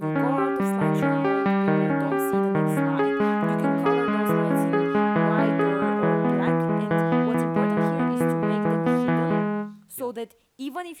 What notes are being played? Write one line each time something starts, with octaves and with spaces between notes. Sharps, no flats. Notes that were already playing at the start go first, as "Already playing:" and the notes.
Already playing: D#3
C#4
G4
G3
D#3
C#4
G4
G3
D#3
C#4
G4
G3
D#3
C#4
G#4
G#3
E3
C#4
G#4
G#3
E3
C#4
G#4
G#3
E3
C#4
G#4
G#3
E3
B3
E3
G#3
E3
B3
E3
G#3
E3
B3
E3
G#3
E3
B3
E3
G#3